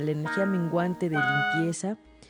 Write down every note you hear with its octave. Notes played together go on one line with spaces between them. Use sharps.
A#3 D#4
G#3 F#5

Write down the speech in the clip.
la energía menguante de limpieza,